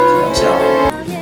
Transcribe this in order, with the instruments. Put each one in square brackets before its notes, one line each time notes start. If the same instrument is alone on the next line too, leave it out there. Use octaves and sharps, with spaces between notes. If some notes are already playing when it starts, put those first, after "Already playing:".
Already playing: [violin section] F4 C#5 [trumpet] B4
[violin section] C#4 E4 A4 C5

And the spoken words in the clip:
像